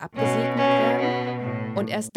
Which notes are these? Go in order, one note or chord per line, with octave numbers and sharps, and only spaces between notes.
B2 C#4
C#4
B3
A2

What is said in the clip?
abgesegnet werden. Und erst